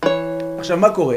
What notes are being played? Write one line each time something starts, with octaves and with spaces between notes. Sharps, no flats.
E3 C#5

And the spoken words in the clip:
עכשיו מה קורה?